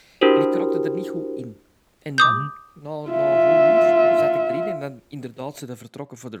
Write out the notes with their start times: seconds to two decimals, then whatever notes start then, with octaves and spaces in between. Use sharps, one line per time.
0.21 D4 E4 F#4 G4 A#4 C5
2.18 D6 D#6 G6
3.09 F4 E5